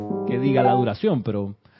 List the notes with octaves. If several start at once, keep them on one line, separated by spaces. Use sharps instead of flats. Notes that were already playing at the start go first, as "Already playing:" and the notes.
Already playing: G#2
G3
G3
G3
F5
G5